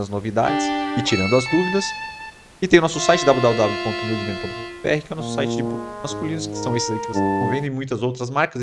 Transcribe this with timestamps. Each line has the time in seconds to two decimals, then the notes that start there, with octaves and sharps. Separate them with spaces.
0.44 D4 G4
1.08 E6 C#7
1.48 A5
2.94 F4 E5
5.18 A#2 F4
5.59 G#3
6.09 G#2
6.54 A#4
7.14 G2 A5